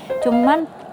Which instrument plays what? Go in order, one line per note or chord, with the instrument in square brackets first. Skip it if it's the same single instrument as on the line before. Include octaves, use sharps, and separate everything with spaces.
[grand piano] C5
D#5
F5
D#5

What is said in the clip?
Cuman